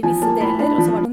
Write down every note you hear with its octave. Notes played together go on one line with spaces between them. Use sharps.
F3 G#5
A#3 A5
A2 B5
D4 B5
F3